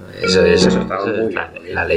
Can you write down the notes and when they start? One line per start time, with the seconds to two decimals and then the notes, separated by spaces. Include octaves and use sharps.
0.24 F#3 A#4
0.61 B1 A3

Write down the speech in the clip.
Eso es, Eso estaba eso es muy la, bien, muy la bien.